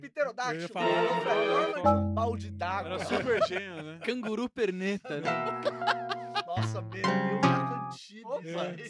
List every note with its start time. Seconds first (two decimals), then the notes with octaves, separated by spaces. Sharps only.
0.81 F3 A4 A#4 E5 A5 A#5
1.23 E3 G#4 D5 G5
1.84 F#2 G#3 D5 G#5 E6
5.25 B2 A#3 E5
5.82 F5
6.57 A2
7.04 C#3 F#3 G3 C4 C6
7.43 C3 F3 C#4 G#5 D6 D#6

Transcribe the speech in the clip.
pterodáctilo, falar, o outro é forma de um balde d'água. Era super gênio, né? Canguru perneta, né? Nossa, meteu o Caco. Opa, aí.